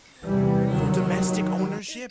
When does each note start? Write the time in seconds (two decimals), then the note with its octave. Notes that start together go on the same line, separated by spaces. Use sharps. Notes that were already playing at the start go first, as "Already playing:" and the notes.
0.24 E2 C3 E3 G3
0.71 D#2 D#3 F#3